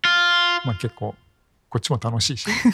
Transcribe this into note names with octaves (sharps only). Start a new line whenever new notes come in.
F4